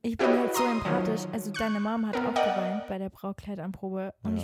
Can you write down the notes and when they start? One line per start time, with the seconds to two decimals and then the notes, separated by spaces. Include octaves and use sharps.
0.19 E4 F#4 G4 B4 C#5 D#5
0.54 A#5 C6 D#6
0.85 D#3 F3 F#3
1.54 C#6 F#6
2.13 B3 A#4
2.36 A#4 D5 D#5 F#5 G5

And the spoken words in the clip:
Ich bin halt so empathisch. Also deine Mom hat auch geweint bei der Braukleidanprobe und Ja.